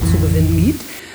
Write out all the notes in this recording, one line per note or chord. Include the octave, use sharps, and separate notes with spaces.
A1 F2 E3